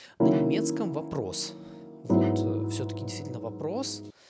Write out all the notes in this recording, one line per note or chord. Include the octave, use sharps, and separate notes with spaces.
D#3 F#3 A#3 C#4 E4
G#2 F#3 B3 E4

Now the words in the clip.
На немецком вопрос, вот, э, все-таки действительно вопрос,